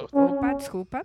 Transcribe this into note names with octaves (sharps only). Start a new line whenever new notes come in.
C#4